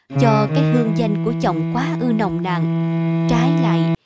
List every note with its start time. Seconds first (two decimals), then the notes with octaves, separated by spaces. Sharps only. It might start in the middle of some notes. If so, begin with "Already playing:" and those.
0.12 C#3
0.52 D#3
0.91 E3
2.50 E3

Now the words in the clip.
cho cái hương danh của chồng quá ư nồng nàn. Trái lại,